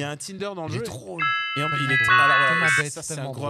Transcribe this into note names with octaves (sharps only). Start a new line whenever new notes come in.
E6 G#6 C7 E7
G#6 B6 D#7
C#6 D#6 F#6 A#6 E7 F#7
G#6 A6 E7
E6 F#6 G6 C#7